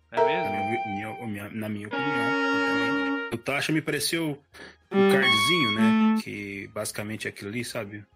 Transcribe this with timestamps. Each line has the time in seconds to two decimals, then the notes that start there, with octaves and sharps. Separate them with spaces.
0.17 A4 A#4 E5 G5 A#5
1.93 C#4 A#4
4.93 G3
5.24 C#6
5.79 A3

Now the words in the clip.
É mesmo? Na minha, minha, na minha opinião, obviamente. Uhum. O Tasha me pareceu um cardzinho, né? Que basicamente é aquilo ali, sabe?